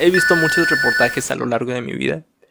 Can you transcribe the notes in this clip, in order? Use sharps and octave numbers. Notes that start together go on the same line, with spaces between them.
F#6 A6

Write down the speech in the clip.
He visto muchos reportajes a lo largo de mi vida.